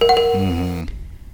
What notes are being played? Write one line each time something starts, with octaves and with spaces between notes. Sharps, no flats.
A#4
F#5
A#4